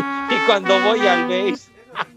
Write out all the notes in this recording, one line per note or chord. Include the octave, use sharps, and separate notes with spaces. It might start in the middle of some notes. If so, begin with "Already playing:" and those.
Already playing: C#4
A4
B3 F#4
G4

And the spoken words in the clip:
ni cuando voy al base.